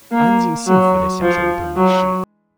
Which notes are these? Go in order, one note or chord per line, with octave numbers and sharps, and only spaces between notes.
A#3
F#3
F3
F#3